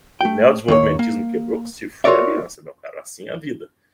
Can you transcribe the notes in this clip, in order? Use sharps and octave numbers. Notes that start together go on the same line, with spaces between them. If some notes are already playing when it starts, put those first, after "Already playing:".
A3 G5
D#2 A#3 C#5
A#3
F4 F#4 A#4 C#5 D5 E5